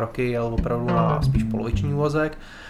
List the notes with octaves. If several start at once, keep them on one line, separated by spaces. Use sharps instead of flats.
E3
F3
E3
D3
C3
A2
G2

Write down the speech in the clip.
roky jel opravdu na spíš poloviční úvazek,